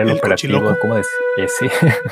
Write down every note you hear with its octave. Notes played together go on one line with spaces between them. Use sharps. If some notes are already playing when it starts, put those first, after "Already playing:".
Already playing: C#5
B4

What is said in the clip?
el, operativo, ¿cómo, decir? ese,